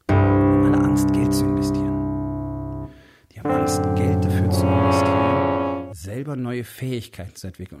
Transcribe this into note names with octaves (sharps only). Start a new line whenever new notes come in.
C2 G2
F#2 A2 D3 C4
E2 F3 C#4